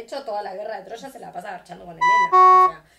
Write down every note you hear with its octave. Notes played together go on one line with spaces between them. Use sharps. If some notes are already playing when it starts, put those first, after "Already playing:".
B5
F#4